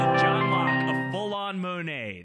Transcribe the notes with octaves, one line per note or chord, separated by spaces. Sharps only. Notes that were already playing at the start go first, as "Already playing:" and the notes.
Already playing: C3 E3 G3 C4
D5
C6
A#5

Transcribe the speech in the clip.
John Locke, a full on Monet.